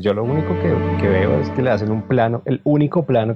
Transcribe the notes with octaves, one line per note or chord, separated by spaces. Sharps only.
F#2 E3 A3 D4 A4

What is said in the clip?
Yo lo único que, que veo es que le hacen un plano, el único plano